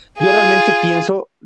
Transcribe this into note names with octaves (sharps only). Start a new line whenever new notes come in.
F4 G#4